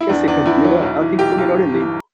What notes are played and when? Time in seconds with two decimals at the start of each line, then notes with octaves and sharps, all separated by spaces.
0.01 E4
0.09 E2 D4
0.28 E2 D4
0.46 E2 E4
0.64 F#3
0.83 B1
1.01 E3
1.19 B1 G4
1.38 B1
1.56 G1
1.74 E3